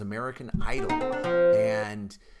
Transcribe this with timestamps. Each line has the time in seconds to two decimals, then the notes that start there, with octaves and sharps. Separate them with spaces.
0.78 G4
0.89 D#4
1.01 C4
1.12 D4
1.24 F3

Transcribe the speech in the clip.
American Idol. And